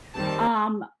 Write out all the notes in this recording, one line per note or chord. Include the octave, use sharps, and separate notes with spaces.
D#2 D#3 G3 C4 A5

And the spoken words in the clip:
Um,